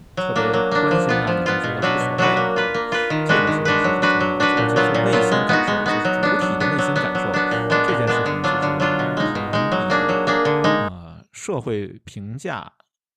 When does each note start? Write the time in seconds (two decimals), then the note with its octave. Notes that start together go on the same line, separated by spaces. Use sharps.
0.17 F#3
0.36 A#3 D4
0.53 F#3
0.71 A#3 D4
0.91 F3
1.09 B3 F4
1.27 F3
1.46 B3 F4
1.64 B2
1.82 F#3 D4 F#4 B4
2.00 B2
2.18 F#3 D4 F#4 B4
2.37 A#3
2.56 F4 B4
2.74 A#3
2.92 F4 B4
3.10 D#3
3.29 G#3 D4 F#4 B4
3.47 D#3
3.65 G#3 D4 F#4 B4
3.84 F#3
4.02 D4 F#4 B4
4.20 F#3
4.40 D4 F#4 B4
4.57 A#2
4.76 F#3 B3 F4
4.94 A#2
5.12 F#3 B3 F4
5.31 G#3
5.49 B3 D#4 F#4
5.67 G#3
5.86 B3 D#4 F#4
6.05 F#3
6.23 B3 D4
6.41 F#3
6.60 B3 D4
6.78 F#3
6.96 B3 D4
7.15 F#3
7.34 B3 D4
7.51 A#2
7.70 G#3 B3 D4
7.88 A#2
8.07 G#3 B3 D4
8.26 D3
8.44 F#3 D4 F4
8.62 D3
8.80 F#3 D4 F4
8.99 B2
9.17 G#3 D#4
9.35 B2
9.53 G#3 D#4
9.72 F#3
9.90 A#3 D4 G#4
10.09 F#3
10.27 A#3 D4 G#4
10.45 D3
10.64 G#3 D#4